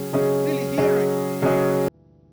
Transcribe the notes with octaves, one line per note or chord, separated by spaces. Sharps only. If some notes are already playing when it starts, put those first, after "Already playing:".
Already playing: C#3 F#3 C#4 G#4
C#3 F#3 C#4 G#4 D#5
C#3 F#3 C#4 G#4 D#5
C#3 F#3 C#4 G#4 D#5